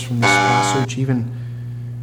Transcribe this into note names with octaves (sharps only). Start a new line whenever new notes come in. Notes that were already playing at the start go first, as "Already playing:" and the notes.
G2 F5 F#5 G#5